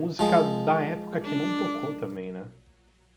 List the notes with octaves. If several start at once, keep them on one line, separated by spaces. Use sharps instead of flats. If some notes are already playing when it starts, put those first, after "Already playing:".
F3 G#3
D4 D5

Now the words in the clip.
música da época que não tocou também, né?